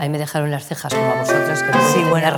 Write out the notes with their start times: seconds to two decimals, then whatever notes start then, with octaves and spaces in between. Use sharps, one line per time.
0.91 C3 A3 A4
1.28 F4 G4 C#5 D#5
1.73 D#3 A#3 B3 C5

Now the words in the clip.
a mí me dejaron las cejas como a vosotras, que luego Sí, yo tenía bueno,